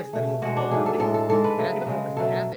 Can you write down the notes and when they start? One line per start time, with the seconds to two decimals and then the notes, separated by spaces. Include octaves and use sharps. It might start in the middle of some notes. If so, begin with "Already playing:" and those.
Already playing: G#4
0.13 B2 A3
0.42 B2 G#3 F#4
0.57 D4
0.71 G#2 F#3 A3 G#4
0.86 A4
1.00 A2 G#3 A4
1.14 A4
1.29 G#2 G#3 A4
1.44 B4
1.57 C#3 F#3 A3
1.87 C#3 G#3
2.17 B2 F#3 A3 A4